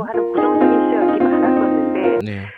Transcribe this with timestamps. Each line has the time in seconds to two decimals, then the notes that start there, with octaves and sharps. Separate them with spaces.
0.14 F4 A#4
0.37 D#4 G#4
0.54 D#4
0.61 C4 F4
1.02 F4
1.08 D#4
1.20 C4 F4
1.32 D#4
1.44 C4
1.56 D#4
2.03 F4 A#4